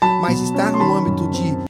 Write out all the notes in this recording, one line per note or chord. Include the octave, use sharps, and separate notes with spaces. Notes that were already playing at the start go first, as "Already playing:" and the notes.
F#3 A5 B5
B2
C#4
C6
D#3 A5 B5
F#2
C4